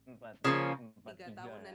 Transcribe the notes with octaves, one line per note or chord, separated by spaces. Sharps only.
C#3 F3 A#3 C#4